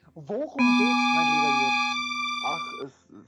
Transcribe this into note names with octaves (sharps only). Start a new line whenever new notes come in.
B3 G#5 D6